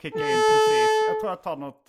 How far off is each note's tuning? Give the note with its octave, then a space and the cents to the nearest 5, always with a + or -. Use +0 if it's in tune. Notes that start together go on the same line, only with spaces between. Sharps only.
A4 -25